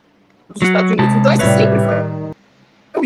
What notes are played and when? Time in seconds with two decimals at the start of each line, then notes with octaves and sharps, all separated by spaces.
0.62 F#3 F#4
0.99 C3 G#3 A5
1.39 A2 C3 G3 B4 C#5 E5
1.87 D#3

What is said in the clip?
dos Estados Unidos. Então esse sempre foi